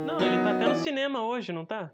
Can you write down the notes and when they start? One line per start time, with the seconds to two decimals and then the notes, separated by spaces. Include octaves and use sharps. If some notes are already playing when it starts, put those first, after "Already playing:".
Already playing: D#3
0.19 F#3 B3 D#4
0.65 E3 D5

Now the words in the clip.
Não, ele tá até no cinema hoje, não tá?